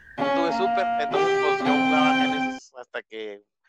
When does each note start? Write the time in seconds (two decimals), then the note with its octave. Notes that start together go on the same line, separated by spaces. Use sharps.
0.18 C#4
0.50 A#3
1.11 G4
1.63 C4 G5